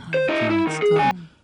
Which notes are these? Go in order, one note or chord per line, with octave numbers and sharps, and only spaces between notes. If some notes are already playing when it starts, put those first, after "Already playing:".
C5
E4 D#5
E4
D#3
G#4
D3 G#5